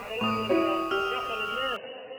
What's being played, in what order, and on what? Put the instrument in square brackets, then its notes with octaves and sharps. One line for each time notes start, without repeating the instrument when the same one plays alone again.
[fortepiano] A2 [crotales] C#6 D#6
[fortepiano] E4 F#4 C#5
[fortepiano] G4 [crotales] E6 F6 F7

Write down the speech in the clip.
السلام لما دخل الناس